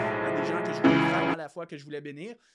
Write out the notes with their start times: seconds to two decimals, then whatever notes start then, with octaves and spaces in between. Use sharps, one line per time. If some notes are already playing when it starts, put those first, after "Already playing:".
Already playing: B1 A2 F3 G#3
0.84 C#2 C#3 E3